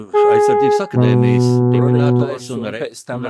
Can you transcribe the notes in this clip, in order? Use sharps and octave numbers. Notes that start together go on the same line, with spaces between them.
G#4
B2